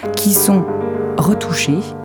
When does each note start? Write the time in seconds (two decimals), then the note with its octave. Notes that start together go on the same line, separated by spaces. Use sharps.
0.03 G2 G#3
0.35 D3 G3
0.67 G2 G#3
0.81 A#3
0.95 D3 G#3
1.31 G2 A#3
1.64 D3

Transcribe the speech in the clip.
qui sont retouchés